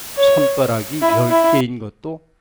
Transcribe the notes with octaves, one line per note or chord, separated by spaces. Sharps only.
C#5
E4
E4